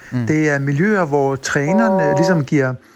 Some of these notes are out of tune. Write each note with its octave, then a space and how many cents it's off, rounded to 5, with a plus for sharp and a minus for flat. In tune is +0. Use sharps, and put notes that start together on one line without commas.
F#3 +45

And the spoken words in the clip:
Mm. Det er miljøer, hvor trænerne ligesom giver